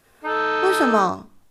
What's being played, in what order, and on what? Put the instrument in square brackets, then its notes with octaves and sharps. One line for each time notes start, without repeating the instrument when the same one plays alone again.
[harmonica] D#4 A4